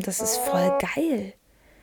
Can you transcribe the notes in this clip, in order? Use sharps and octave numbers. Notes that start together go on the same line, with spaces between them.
A3
B3
C#4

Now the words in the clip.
Das ist voll geil.